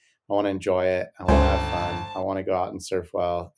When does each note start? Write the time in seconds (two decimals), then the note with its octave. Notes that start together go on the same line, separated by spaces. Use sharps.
1.28 G1 C#2 A4 C5 G#5 A5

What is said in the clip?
I want to enjoy it. I want to have fun. I want to go out and surf well.